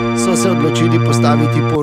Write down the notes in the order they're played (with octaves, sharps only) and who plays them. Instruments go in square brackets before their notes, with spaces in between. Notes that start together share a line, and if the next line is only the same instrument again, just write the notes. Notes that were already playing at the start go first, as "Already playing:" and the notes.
Already playing: [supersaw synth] A#2 D6